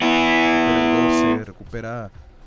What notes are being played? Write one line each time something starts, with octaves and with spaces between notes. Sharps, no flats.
B3 E4